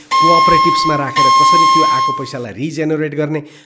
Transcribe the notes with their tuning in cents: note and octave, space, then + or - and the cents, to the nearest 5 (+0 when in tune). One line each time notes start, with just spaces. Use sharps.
C6 +35
C6 +30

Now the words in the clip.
कोअपरेटिभ्समा राखेर कसरी त्यो आएको पैसालाई रिजेनेरेट गर्ने